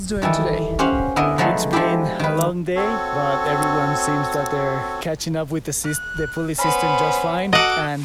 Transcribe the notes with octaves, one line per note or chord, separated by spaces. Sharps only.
D#3 E3 G3 A4
C#4 G4 C5 F5 F#5
D3 B3 E4 A#4 D#5
F3 F#3 G#3 A3 B3
F3 G#3 D4 E4 G4
D#3 B4
C4 F#4 A4 C#5
F#6
B3 C#4 C5 B5
F#4 A4 D#5 F#5 D6